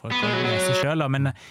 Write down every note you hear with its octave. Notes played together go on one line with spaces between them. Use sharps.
B3
G#3
F#3
F#3